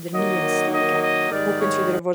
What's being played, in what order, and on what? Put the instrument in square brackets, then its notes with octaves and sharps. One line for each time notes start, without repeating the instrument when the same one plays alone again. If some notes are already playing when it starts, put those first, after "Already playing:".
[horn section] D#3 F#3 A#3 D#5
D#5
D#5
G#2 D#3 G3 D5
C#5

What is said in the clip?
er niet in steken? Hoe kun je ervoor